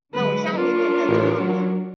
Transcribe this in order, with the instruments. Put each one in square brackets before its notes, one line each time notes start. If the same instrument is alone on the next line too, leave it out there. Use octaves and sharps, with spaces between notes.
[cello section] D3 F#3 G#3 [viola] B4
[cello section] D4 A#4 C#5 [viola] F4
[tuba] A1
F#3